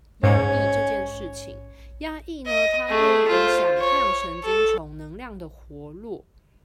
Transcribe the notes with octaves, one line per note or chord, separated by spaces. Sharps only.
G#2 C#4
D#5
A3 G#4
F4 C5
C#5
A4